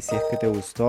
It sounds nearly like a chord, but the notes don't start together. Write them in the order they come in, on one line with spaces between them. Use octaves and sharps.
D#5 A#4 G5